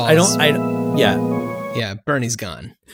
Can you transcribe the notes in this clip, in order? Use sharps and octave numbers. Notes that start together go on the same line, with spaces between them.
F5
A#2 F3 G#3 B3 E5
D#5
C#5